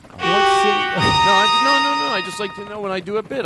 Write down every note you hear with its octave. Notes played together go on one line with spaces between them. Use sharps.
F#4 G4
A#5 D#6